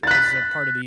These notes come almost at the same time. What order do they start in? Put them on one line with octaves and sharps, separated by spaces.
A6 F#6 B6